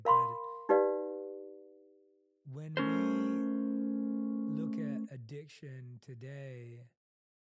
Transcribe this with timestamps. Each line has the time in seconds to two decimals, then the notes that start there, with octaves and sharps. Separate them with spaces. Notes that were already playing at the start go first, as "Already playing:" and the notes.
0.05 A#4 F5 B5 C6
0.69 D#4 G4 B4 D5 F5
2.77 A3 C#4 A#4 C5